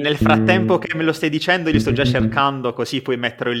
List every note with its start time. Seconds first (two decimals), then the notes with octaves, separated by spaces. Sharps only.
0.21 A2
1.74 A2
1.89 A#2
2.04 B2
2.20 A2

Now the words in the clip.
Nel frattempo che me lo stai dicendo, li sto già cercando, così puoi mettere il